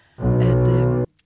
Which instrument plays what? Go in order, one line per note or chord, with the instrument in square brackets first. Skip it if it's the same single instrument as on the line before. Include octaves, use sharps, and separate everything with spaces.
[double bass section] B1